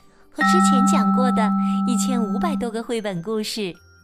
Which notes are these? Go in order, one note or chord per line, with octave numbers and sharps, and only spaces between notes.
G3 E6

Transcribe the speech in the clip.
和之前讲过的一千五百多个绘本故事，